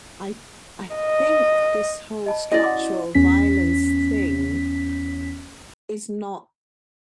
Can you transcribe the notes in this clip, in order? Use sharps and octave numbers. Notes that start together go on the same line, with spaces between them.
D#5
D#5 A5 B5
C#4 E4 F#4 D5 D#5
F#5 C6 D6
E2 C#4 B6